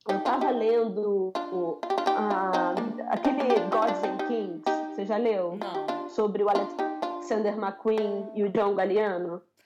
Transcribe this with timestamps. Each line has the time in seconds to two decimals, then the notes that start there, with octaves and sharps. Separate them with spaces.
0.09 D#4 G4
0.25 D4 F4
0.41 D#4 G4
1.35 D4 F4
1.83 F4
1.90 G4
1.98 D4 F4
2.06 D#4 G4
2.30 D4 F4
2.53 C4 D#4
2.77 A#3 D4
3.17 F4
3.25 C4 D#4
3.40 A#3 D4
3.50 G4
3.56 D4 F4
3.72 D#4 G4
3.82 D#4
3.87 D4 F4
4.03 C4 D#4
4.19 D#4 G4
4.66 D#4 G4
5.61 F4
5.75 G4
5.88 D4 F4
6.55 D4 F4
6.79 D#4 G4
7.02 D4 F4
7.98 A3